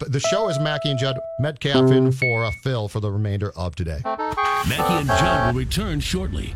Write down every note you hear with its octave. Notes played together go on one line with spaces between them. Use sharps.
E5
C3
C#7
A3 C4
D#4 A4
G#4 G5 C#6
B3 C4 A4 D5
C3 A3 C4 C#4 C#5 G6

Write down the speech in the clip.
The show is Mackey and Judd Metcalf in for a fill for the remainder of today. Mackey and Judd will return shortly.